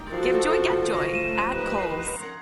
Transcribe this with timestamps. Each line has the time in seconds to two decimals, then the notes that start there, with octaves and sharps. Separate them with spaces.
0.13 F3 F#4 A4
1.14 A3 D#7 E7
1.50 G4 B4 D#5